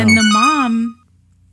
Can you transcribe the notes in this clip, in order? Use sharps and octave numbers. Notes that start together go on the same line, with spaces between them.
C#7
F#6
D#6
D#6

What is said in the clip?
And the mom